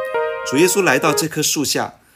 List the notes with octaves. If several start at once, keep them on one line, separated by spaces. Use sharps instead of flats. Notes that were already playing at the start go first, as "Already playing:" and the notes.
Already playing: C5 D#5
A#4
G#4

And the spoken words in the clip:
主耶稣来到这棵树下，